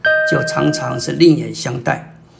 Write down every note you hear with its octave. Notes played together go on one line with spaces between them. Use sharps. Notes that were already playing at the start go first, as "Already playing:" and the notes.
D#5 G6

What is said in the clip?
就常常是另眼相待。